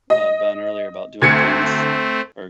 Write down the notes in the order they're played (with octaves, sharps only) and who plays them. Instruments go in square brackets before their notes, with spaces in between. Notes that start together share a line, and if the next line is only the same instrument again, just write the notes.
[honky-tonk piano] D#5
[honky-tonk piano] D2 G#6 C#7 [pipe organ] A3 C4